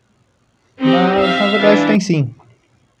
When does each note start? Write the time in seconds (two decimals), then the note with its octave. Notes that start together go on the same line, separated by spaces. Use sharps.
0.79 C4 D#4 G4
1.17 E5 F5
1.60 E3 D4